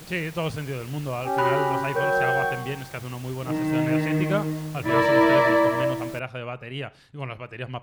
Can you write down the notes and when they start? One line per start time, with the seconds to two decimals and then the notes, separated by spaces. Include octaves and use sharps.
1.25 C#4 G4
1.38 F#4 B5 D#6 F#6 A#6
1.95 F#3 A#4 C#5 G5 C#6 G6
3.45 D#3
4.87 E4 A#4 D5